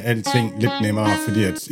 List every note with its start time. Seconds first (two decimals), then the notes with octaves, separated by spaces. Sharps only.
0.26 C#4
0.66 C#4
1.06 D#4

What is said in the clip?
alting lidt nemmere, fordi at,